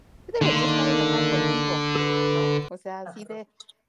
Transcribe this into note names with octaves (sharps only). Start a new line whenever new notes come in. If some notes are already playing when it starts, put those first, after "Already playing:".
D3 D#3 A#3 C6
A4 B4